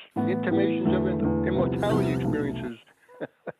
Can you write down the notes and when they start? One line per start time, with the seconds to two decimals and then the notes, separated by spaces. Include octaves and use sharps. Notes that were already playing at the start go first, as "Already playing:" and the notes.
0.16 A2 E3 B3
0.51 A2 E3 B3
0.85 E2 D3 A3
1.20 E2 D3 A3
1.55 C2 C3 F3 B3
1.89 C2 C3 F3 B3
2.24 B1 B2 A3